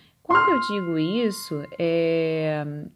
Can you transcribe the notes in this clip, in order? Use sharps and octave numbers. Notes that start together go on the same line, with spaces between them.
C6 F6